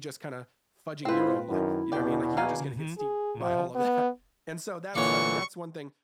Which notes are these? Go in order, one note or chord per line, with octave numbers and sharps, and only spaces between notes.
G#2 C4 E4 F4 B4 C5
F#2 D#3 E4
E2 B2 D5 G5
A#3 F5 G#5
G#4
F3
B3
A#2 D3 E3 A#3 C#5 C#6